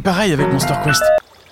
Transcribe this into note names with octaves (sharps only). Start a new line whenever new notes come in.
E1 F#3
G1 F5
E6 F#6 E7
D#5 F5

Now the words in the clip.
pareil avec Monster Quest.